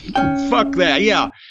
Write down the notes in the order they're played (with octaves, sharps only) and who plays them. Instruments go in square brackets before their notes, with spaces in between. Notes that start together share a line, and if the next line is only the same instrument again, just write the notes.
[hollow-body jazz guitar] C#4 G5